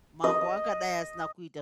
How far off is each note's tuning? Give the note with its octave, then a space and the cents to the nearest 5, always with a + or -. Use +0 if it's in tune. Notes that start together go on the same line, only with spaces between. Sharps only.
D#5 +0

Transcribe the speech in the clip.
mambo angadai asina kuita